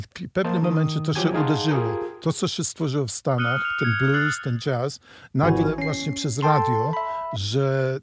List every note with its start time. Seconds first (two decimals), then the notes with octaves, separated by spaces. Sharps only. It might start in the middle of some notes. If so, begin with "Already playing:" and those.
0.44 A#3 C5 D#5 A5
0.63 D#3 D#6
1.15 F3 F#3 G4 G#5 G#6
1.34 D#4 G#4 F5 F#5 A5 C6
1.70 F4 G4 G#4 A#4
3.38 D#6 F6 F#6 C#7 D#7 F#7
3.65 F7
3.80 G#6 C#7
4.13 E6 F#6 A6 C7 F#7
5.43 G#1 E3 F3 E4 F#4 G#5
5.78 C#4 C7
6.42 A4 G5 A5 C6
6.93 E5 B5